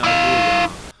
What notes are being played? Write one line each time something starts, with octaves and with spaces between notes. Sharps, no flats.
E4 F5